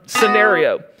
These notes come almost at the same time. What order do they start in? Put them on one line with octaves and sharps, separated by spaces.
B3 D4 F#4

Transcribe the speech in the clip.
scenario.